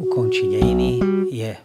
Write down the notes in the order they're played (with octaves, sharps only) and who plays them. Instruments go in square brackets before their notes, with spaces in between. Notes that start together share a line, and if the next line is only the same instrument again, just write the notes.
[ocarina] F#4
[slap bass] B1
G3